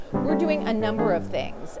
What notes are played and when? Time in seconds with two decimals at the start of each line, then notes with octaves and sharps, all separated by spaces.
0.13 G#2 C#3 G3 B3 C4 D4
0.28 G3 A3 D4 F#4 G4 A4
0.80 G#2 A4 C#5
0.98 E3 A3 D4 G#4
1.17 G2